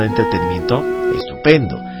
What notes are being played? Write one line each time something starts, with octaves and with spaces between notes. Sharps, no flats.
A#4
F#4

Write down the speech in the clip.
de entretenimiento, estupendo.